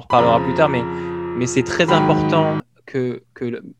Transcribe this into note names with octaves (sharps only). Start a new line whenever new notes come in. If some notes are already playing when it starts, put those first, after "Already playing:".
B5
F2 C#3 F3 A#5
G#2 D#3 F#3 B5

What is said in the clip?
reparlera plus tard, mais, mais c'est très important que, que, le,